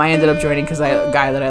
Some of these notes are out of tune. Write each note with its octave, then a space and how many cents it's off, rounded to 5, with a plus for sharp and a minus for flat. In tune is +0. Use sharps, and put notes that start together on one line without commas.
D4 +35
D4 -5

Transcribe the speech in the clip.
I ended up joining because a guy that I